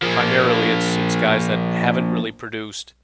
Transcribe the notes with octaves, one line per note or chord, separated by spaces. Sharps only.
F3 A#3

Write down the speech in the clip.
Primarily, it's it's guys that haven't really produced.